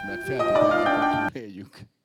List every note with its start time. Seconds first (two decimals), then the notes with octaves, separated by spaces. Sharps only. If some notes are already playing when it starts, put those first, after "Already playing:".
Already playing: G5 G6
0.09 F4
0.25 G4
0.39 F4 D#5 D#6
0.55 D#4 D5 D6
0.71 F4 F5 F6
0.86 D4 G5 G6
1.02 G5 G6